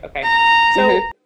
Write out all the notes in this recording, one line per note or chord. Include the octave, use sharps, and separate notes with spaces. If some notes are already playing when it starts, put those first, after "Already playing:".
A#5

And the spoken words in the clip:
Okay. So, mm-hmm.